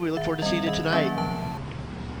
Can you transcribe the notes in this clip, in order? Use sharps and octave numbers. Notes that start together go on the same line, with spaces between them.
D#3 E5
G3 C4 D#5
D#3 D#5
F#3 A#3 C#4 E5
F3 A5